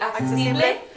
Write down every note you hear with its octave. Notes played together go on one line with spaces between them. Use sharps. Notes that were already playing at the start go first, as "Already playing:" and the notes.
Already playing: G#4
C3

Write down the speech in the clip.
Accesible.